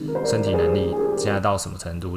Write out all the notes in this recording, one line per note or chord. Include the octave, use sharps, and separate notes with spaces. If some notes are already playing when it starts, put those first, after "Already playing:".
Already playing: C3 D#3 G#3 D#4
A#4
C5
A#4 D5
D5
G#4 C5
G#4
G4 A#4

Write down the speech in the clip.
身体能力现在到什么程度。